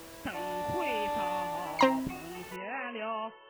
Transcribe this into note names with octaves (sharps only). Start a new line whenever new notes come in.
D4
C4 A#5 C7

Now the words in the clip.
灯会上碰见了